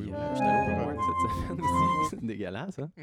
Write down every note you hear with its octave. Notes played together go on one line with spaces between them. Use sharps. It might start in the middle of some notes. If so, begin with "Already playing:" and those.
D4
C3
G#3 G#5
F2
D3
F2
F2 C6
F2 C6
F2
F2
F2
B5
D#3 C6
D#3